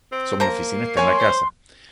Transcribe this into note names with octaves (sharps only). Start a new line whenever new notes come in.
C4
A#3 C5 A5 A#5
C7
C#5 G#5 C6
C5